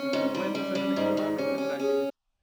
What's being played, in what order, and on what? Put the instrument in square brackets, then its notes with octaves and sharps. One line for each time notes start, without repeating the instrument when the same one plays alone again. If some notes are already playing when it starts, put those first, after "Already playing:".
Already playing: [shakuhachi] C4 [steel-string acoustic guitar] C#4
[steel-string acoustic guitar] G#2
G3
[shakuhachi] D#4
[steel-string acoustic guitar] G3 [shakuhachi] C#4
[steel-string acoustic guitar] G3
[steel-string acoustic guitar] G#2 [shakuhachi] D#4
[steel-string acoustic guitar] G#2
[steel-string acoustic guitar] C#4 [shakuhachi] G4
[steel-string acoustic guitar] C#4 [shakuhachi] G4
[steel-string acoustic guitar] C#4 [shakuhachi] G#4